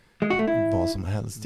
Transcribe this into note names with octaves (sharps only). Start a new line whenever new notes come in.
G#3
F#4
A3
E4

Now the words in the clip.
vad som helst.